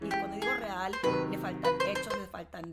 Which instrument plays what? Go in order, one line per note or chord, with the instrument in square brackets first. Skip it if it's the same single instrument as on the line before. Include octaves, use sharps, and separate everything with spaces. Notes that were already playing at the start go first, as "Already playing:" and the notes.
Already playing: [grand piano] E3 G#3 C#4
[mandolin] G4
G#4
C5
[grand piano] C3 D#3 F#3 [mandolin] B4
[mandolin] B4
C5
C5
C5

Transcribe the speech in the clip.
Y cuando digo real, le faltan hechos, le faltan